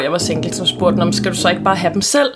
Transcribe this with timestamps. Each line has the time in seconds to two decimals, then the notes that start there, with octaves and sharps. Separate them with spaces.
0.19 B1 B2 A3 D#4 G#4
0.78 C#2 B2 G#3
1.37 G#1 G#2 D#3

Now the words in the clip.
jeg var single, som spurgte, om skal du så ikke bare have dem selv?